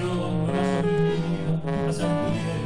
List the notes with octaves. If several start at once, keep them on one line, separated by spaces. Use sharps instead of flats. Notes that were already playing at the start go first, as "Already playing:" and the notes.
D#3
C#3
G#4
G2
C#3
D4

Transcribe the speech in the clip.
no las olvida, las